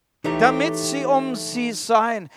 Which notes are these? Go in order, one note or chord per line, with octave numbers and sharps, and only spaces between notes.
E3 A3 D#4 G4 C#5 A#5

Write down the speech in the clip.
damit sie um sie seien.